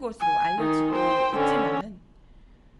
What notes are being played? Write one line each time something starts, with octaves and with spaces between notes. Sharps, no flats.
G#5
D#3 D#4
C5 G5
D3 C#4